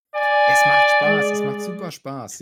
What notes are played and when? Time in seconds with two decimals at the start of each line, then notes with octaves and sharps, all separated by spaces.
0.15 D5 G#5
1.04 G#3